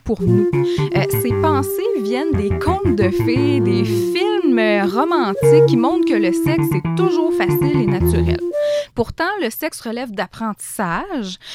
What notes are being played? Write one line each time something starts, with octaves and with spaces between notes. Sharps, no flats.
G4
A#2 F4
C#3 F4
D3 G4
F4
C#3
G4
A2
G2
F2
E2
E2
F2 F4
G2 F4
F4
A2
E4
A2 F4
F4
F4
G4
F4
G4
C#5
C#3 A#4
E4
C#3
D3
D3
E3
F4
D3
D3
D3
C#3
E2 F4
F4
F4
F4
D5